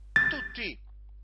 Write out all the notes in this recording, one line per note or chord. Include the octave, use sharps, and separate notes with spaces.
A6